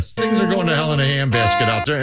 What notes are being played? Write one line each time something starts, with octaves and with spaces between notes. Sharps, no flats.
A3 A#3 A#4
G2 F4